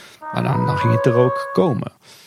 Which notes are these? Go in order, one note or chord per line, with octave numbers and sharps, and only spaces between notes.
D#4
B4
C#5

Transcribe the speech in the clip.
Maar dan, dan ging het er ook komen.